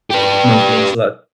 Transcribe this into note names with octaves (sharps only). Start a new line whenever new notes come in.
G4 B4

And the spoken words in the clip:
meu cliente lá,